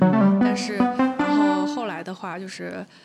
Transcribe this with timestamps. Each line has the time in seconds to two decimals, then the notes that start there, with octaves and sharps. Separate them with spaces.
0.02 F#3
0.13 A3
0.21 G3
0.41 B3
0.80 B3
0.99 C4
1.19 D4